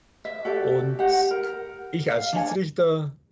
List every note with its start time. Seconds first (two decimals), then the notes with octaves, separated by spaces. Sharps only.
0.25 E5
0.45 F#4 G4 A4 D5
0.99 G4 F#5
1.31 A#4
2.09 F5
2.33 D4 C#5 G#5